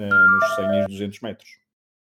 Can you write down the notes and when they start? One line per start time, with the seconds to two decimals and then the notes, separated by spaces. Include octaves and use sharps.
0.11 F6
0.28 D6
0.42 E5
0.69 D5